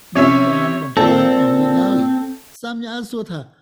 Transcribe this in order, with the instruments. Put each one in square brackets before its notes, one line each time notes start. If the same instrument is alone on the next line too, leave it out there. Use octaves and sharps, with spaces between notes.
[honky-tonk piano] C3 C#4 E5 [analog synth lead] C#5
[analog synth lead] A#2 [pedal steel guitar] C4 [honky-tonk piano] A4